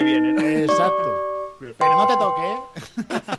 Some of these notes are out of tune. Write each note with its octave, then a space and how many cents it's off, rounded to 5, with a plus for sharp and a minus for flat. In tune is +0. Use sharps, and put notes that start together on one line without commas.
D#4 +0 B4 +0
G4 -35 D5 +0 C#6 -15
B4 +0 G5 +0 C6 -5